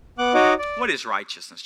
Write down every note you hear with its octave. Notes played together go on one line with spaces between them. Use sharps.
B3 F#5 D6 F#6
D#4 F#4 C#5 D#5 F#5 D6
D5